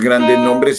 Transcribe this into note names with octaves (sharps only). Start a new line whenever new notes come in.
D#4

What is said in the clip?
grandes nombres